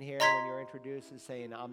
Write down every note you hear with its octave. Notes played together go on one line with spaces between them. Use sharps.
D#5 A#5 C6 G#6 B6